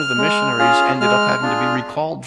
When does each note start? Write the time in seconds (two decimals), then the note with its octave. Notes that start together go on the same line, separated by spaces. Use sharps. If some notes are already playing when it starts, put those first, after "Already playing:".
Already playing: F6
0.17 G#3
0.59 C#4 F4 G#4
1.00 G#3 F6
1.42 D4 F4 G#4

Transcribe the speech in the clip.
of the missionaries ended up having to be recalled